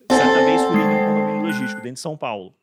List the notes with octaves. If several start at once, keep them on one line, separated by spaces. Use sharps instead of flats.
C4 A4 D5 F#5 G#5
G#3 C7
F#6